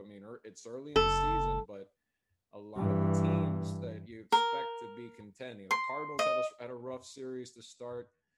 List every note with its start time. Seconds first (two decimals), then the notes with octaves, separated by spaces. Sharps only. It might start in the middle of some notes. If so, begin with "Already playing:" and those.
0.96 F#1 A4
2.76 G2 E3
4.32 A#4
5.71 C6
6.19 D#5